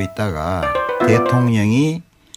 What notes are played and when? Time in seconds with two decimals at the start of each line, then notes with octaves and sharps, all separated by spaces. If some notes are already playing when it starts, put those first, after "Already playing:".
Already playing: E5
0.63 D5
0.75 C5
0.89 B4
1.00 B3 F4 E5
1.13 D5
1.26 C5